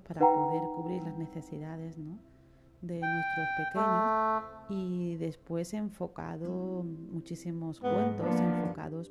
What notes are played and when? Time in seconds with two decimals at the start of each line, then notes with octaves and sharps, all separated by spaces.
0.20 D#4 B4 F#5 G5 A#5
3.02 G5
3.75 A3
7.83 G#2 B3
8.20 F3 A#3 B3 D4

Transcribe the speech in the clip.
para poder cubrir las necesidades de nuestros pequeños y después enfocado muchísimos cuentos enfocados